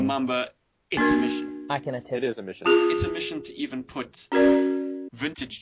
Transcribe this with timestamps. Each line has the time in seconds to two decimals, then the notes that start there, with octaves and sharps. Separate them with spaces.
0.97 A#3 D4 F#4 A#4
2.65 C4 F4 G#4
4.32 C#4 F#4 A#4 D5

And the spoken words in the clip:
Mamba, it's a mission. I can attest. It is a mission. It's a mission to even put vintage